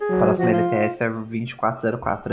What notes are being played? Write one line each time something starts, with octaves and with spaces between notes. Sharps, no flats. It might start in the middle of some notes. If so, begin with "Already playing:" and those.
Already playing: G#4
F#3
F3 F#4
F4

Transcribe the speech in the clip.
próxima LTS é 2404.